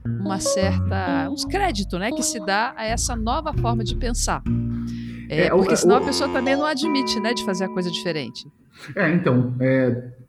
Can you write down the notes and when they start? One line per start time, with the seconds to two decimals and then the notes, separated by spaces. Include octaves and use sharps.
0.05 A#2
0.26 D#4
0.46 C#5
0.62 F#2
1.07 C#4
1.47 G1
2.11 D#4
2.88 A1 E2
3.53 B2 F4
3.89 D1
4.46 A#1
5.86 F2
6.03 A5
6.46 C#5 E5 F#5
6.82 A3 F#4 B5 D7